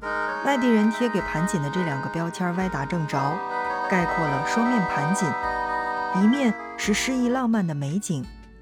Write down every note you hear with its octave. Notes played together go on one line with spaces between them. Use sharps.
G#3 D#4 A#4
C#5
E5
G5
E5
D#5
E5
D#5
B4
G4
G4
B4
A#4
G3 B3 D#4 G#4
G4
B4
C#5
C#5
D#5
E5
G5
G5
E5
G5
E5
D#5
D#5
G5
A#3 E4 E5
G5
E5
G#4
G#4
G4
G4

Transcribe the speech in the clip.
外地人贴给盘锦的这两个标签歪打正着，概括了双面盘锦：一面是诗意浪漫的美景，